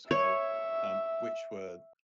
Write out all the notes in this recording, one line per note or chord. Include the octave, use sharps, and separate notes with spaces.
C#5 E5